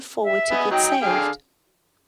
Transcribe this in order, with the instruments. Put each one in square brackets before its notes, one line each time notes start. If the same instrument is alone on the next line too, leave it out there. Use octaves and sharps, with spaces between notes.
[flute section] E5
[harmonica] B3 D#5 G#5
[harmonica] F#3 D#4 F#4 [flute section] G5
[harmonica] D3 G#4 F5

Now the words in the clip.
forward to get saved